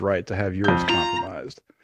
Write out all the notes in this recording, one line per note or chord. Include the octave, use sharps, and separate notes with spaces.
F2 G6
F4 A#5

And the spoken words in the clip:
right to have yours compromised.